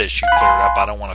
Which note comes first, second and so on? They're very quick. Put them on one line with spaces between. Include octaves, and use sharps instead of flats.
F5 F#6 B5 G#5 C6